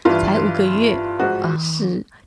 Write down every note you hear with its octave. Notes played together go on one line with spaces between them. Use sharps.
G2 E3 F4
G#2 F3 F#4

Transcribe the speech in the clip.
才五个月啊，是。